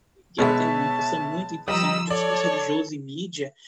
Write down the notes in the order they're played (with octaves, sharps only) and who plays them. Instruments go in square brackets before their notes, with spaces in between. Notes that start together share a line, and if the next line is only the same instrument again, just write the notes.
[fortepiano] B2 G#3 B3 [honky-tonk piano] C#5 E5 [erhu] A5
[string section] F3 E6 [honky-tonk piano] G3 D#5 A#5 [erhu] D#6
[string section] A4 [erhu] C#5 [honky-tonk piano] D5